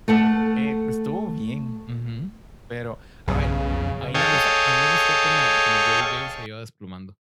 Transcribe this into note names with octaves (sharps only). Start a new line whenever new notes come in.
A3 A4 F#5
B1 G2 C#3
F2
G#4 A4 C#5 D#5 F5 G5